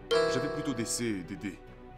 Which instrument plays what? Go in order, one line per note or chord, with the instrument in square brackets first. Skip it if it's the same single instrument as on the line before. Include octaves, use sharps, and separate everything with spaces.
[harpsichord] D#3 E3 E4 [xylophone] A#4